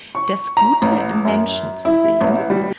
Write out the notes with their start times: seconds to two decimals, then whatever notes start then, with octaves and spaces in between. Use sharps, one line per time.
0.15 C#6
0.57 A#5
0.82 A1
1.25 F#2
1.85 E4
2.21 A1
2.50 G3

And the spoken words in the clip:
das Gute im Menschen zu sehen